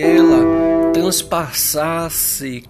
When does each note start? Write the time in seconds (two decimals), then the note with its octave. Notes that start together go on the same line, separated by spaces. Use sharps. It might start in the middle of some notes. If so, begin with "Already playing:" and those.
0.03 E3 E4 F4 G4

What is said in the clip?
ela transpassasse